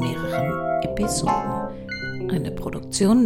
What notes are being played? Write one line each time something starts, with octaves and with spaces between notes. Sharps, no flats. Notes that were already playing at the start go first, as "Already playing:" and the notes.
A#4 C#6 F#6
E5 F5 C#6
D3 E3 B3 F4
G#3 C#4 F#4 A4 C5
F#6 C7
F#3